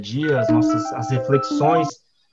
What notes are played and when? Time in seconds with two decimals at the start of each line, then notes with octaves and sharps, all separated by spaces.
0.23 F#6
0.37 E5
0.49 D#4
0.69 E6
0.85 G5
1.17 C5
1.33 E6
1.51 D4
1.63 F5
1.76 C6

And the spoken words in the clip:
dia, as nossas as reflexões,